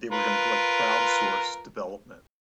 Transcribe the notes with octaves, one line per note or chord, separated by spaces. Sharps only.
F4 A#4 B4